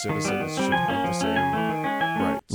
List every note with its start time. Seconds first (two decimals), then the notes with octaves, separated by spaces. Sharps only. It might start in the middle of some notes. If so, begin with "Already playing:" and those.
Already playing: F5
0.09 D#3
0.25 G3 B3
0.40 D#3
0.57 G3 C4
0.72 F3 G#5
0.88 A#3 C#4
1.04 F3
1.21 A3 C#4
1.36 C#3 G#5
1.53 E3 A3
1.69 D#3
1.84 G#3 C#4
2.00 E3 G#5
2.16 A3 C#4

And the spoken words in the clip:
citizens should have the same rights.